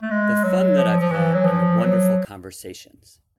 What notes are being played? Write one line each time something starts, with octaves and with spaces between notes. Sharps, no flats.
A3
G#3
F#3
F3
F3
E3
F#3
F3
F#3